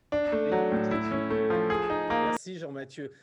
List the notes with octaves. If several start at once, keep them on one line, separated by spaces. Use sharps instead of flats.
D4
A3
F#3
A2
E4
C#4
A3
F3
G#4
D#4
A#3